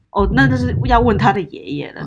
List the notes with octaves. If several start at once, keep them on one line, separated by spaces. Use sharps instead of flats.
A1
C#3
G#2
F2
A#2
G1
F2
C3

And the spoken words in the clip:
哦，那那是要问他的爷爷了。